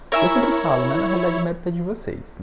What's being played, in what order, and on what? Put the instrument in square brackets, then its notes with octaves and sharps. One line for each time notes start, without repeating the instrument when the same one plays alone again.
[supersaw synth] E4 C#5 [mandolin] A#4 E5 G#5